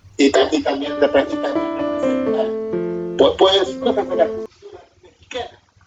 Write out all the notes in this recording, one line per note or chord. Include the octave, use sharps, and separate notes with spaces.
D4
D4
E4
D4
C4
A3
F3
C4
C4
A3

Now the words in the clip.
y, tam- y también, también representan pues, pues cosas de la cultura mexicana